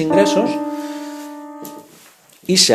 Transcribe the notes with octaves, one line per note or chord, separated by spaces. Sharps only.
D4 D#4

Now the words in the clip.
ingresos y se